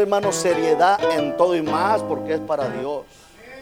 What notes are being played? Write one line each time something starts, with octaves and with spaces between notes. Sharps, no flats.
E3 F#3
B3 G4 A4
D#4 E4 B4
E2 D5
G#2 C4 D#4
D2 C3 G#3